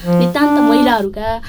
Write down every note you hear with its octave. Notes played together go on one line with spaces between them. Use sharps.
F3
D4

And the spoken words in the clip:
नितान्त महिलाहरूका